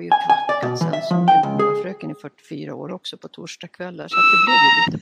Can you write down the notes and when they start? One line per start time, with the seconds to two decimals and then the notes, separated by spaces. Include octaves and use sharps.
0.12 G#5
0.30 G#5
0.49 D5
0.62 B2
0.81 E3
0.93 E5
1.11 F3
1.28 G5
1.43 C#2
1.59 G#4
4.14 E6
4.50 A#5